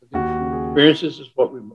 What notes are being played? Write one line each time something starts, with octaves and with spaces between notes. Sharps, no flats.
D#2 F#4
C#3
G#4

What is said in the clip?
I think experiences is what we